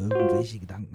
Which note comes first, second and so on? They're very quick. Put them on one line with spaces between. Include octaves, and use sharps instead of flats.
C5 F#4 F4